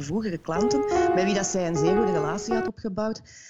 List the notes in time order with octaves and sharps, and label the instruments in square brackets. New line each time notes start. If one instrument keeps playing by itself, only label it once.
[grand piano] G#4
F4
F#4
G#4
F#4
G#4
F#4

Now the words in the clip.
vroegere klanten, met wie dat zij een zeer goede relatie had opgebouwd.